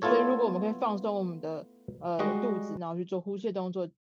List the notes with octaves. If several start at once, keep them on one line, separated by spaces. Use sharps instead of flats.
A3 B3 E4 F4 A4 C#5
G3 G#3 F#4 D#5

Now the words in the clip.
所以如果我们可以放松我们的呃肚子，然后去做呼吸的动作，